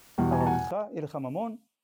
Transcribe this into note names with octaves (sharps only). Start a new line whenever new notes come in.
E2 B2 G3
G#5 A#5
A5
F#5 G#5